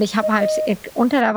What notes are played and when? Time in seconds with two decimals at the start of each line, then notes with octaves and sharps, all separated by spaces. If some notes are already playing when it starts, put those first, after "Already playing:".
0.22 D#5
0.31 E6
0.39 D#5